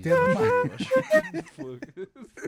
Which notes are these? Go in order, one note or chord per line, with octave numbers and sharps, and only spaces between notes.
C5
B4
C5
A4
B4
C5
D#5